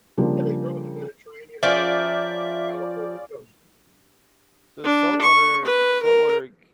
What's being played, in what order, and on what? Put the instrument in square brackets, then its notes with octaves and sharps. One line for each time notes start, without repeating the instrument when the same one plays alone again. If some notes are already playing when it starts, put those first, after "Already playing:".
[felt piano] C#3 F3 G3 A#3 D4
[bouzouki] F3 A#4 G5 [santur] C#4 F4 G#4 [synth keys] D5 [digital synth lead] E5
[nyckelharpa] D4
C#6
B4
A#4